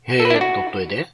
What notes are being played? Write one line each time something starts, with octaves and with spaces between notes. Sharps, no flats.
A4
B4
E4
D4
F#4